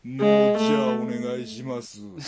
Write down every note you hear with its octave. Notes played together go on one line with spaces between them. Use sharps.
G#3
A3